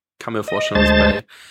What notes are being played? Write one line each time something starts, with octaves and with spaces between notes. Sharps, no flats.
D#5
D2 G#3 C5 A5 A6